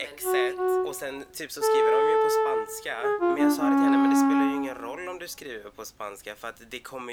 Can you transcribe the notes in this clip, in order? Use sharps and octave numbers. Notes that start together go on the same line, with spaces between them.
F#4
F#4
A4
G#4
F4
D4
C#4